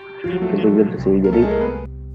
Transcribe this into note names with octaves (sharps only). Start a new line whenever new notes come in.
F3 F4
F#3 F#4
A3 A4
A#3 A#4
A3 A4
G#3 G#4
A#3 A#4
B3 B4